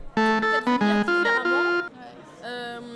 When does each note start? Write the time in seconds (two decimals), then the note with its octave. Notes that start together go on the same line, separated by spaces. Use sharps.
0.17 A3
0.42 A4
0.67 B3
0.81 G#3
1.08 F4
1.25 A#4
1.45 F4